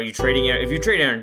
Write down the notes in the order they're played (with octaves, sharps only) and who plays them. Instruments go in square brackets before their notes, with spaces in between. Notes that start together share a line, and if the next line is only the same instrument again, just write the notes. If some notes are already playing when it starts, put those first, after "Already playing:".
[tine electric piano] A1 G4 B4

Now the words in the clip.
you trading? If you trade Aaron